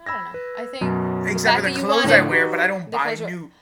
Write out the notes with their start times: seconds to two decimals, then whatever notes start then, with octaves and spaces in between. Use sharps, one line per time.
0.06 B5 E6 G#6 A#6
0.34 B4
0.81 F#2 B2 F#3
2.04 A2 D3 D4
2.29 D#4 F#4 G4 B4